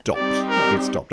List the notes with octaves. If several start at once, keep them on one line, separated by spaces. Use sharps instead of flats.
G3 C4 D#4 G4 D5
A#4